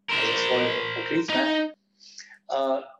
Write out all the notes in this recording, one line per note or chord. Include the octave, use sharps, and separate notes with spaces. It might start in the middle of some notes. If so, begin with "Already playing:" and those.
A#4 C5
D#4